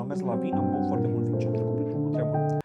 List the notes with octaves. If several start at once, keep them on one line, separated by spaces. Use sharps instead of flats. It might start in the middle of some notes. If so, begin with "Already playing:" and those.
Already playing: G3
F#3
C4
G2 G5
G2 F#5
A#2 A#4
A#2
A3 C5
A3
D4
D3
D3 D#5
D3 G5